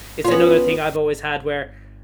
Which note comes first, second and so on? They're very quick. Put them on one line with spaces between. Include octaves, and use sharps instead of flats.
F4 C#4 B3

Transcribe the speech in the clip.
it's another thing I've always had where